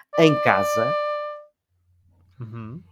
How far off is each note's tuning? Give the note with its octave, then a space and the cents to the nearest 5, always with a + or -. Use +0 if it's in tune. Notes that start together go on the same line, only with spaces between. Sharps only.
D5 +20